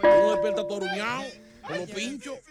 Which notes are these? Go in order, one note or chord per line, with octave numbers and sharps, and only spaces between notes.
F4 D5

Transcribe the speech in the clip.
Uno despierta todo aruñado, con los pinchos.